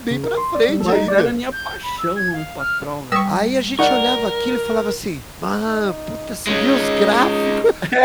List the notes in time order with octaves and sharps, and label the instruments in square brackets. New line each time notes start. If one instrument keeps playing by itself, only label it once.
[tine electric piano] C#3
A#4
C6
D5
G3
A4
D#4
D5
A#3
[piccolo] G6
B5
E6
G#6
F5
F6
[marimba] G3 B4 D#6 [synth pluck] C#6 E6
[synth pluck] D#4 [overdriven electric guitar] A#4 [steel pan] D5 F#5 C#6
[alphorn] D#4
[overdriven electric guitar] G#3 C#4 [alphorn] D#4